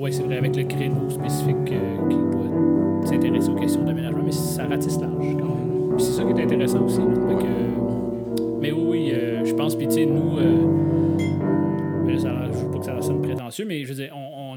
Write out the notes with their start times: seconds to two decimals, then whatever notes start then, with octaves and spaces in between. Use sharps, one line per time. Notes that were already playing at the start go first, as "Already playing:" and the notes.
Already playing: C#3 F#3
0.14 D2
0.40 C#3 F#3
0.66 D2
0.93 C#3 F#3
1.19 D2
1.45 C#3 F#3
1.71 G2
1.97 E3 B3 D4
2.24 G2
2.50 E3 B3 D4
2.76 G2
3.03 E3 B3 D4
3.29 G2
3.55 E3 B3 D4
3.81 E2
4.07 D3 F#3
4.34 E2
4.60 D3 F#3
4.86 E2
5.12 D3 F#3
5.38 E2
5.65 D3 F#3
5.90 B1
6.17 A#2 G3 B3
6.43 B1
6.69 A#2 G3 B3
6.96 B1
7.22 A#2 G3 B3
7.48 B1
7.74 A#2 G3 B3
8.00 A#2
8.27 A#3 E4
8.53 A#2
8.79 A#3 E4
9.05 A#2
9.31 A#3 E4
9.58 A#2
9.84 A#3 E4
10.10 G1
10.36 G2 E3
10.62 G1
10.89 G2 E3
11.15 G1
11.41 G2 E3
11.67 G1
11.94 G2 E3
12.20 G1
12.46 F#2 D3
12.72 G1
12.98 F#2 D3